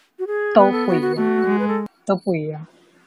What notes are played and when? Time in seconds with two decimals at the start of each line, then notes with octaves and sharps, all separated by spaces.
0.19 F#4
0.27 G#4
0.58 B3 B4
0.72 A4
0.88 F#4
1.01 F#4
1.16 A3 F#4
1.47 G#3
1.59 B4
1.68 A4